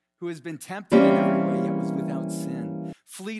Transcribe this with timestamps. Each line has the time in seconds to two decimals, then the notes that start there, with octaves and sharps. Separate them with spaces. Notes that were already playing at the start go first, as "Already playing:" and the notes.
0.91 E3 G3 A#3 C4 C#4 G4